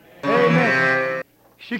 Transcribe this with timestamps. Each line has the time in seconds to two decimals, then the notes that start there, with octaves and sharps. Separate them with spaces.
0.23 C#3
0.35 F#3
0.46 E3
0.58 C3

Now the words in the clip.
Amen. She